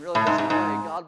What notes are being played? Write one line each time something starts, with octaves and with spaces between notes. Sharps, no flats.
A2
G#2
G#2
G#2